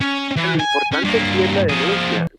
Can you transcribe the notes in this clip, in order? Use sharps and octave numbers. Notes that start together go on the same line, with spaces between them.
C#4
E3
G#5
C#4
G2 A#3
F3 G#4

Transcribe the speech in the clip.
lo importante sí es la denuncia.